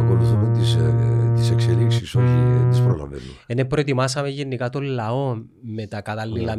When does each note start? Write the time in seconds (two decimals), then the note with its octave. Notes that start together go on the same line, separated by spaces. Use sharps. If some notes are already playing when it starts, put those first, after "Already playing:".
Already playing: A#2
0.35 G#2
0.44 A#2
2.15 B2